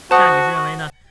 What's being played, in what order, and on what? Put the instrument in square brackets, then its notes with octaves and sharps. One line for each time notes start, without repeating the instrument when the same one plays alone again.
[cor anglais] F#4 [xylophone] C5 F#5 A5 D#6 F#6